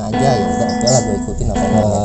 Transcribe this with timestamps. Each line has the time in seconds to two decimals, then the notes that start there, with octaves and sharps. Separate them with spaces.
0.14 A3 B3
1.56 A3 B3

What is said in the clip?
aja. Ya udah oke lah gue ikutin apa maunya